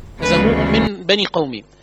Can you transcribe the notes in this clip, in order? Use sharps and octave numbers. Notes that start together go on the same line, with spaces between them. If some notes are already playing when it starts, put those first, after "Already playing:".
D2 C#3 E3 G#3 B3 B4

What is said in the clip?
هزموهم من بني قومهم.